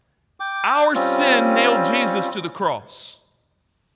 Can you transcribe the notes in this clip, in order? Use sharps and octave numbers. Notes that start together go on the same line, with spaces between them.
G5 D6
G3 C4 C#4 F4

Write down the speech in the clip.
Our sin nailed Jesus to the cross.